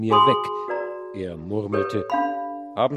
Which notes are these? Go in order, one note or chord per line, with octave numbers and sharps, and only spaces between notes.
F#4 G#4 G#5 B5 C6 D#6
F#4 B4 D5 A#5
G4 A4 B4 C#5
D4 F5 B5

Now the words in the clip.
mir weg. Er murmelte Haben